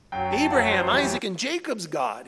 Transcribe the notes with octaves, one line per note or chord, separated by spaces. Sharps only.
F#2 F#3 G5
A5
F#2 F#3 F#5
C5
F#2 E3 G3 G4